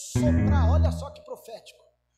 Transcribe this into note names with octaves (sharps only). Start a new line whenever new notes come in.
B2
E2
G#2
E2